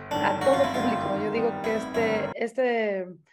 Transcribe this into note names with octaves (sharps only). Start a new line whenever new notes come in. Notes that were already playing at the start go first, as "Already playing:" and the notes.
Already playing: G1
G2 D#3 F#3 A3 D4
G#1 F#4
F4
E4
F#2 D3 G3 F4
D#3
G3 B3
G#1 E4
G2 D3 F#3 A#3 E4